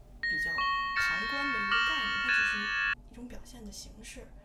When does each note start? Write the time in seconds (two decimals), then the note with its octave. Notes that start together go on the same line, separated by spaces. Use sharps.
0.23 A#6
0.58 C#6 G7
0.96 F6 G6 A6 A#6 C#7 E7
1.71 D6 F6 A#6 E7 F#7 G7
2.28 F#6 G#6 A6 D#7 E7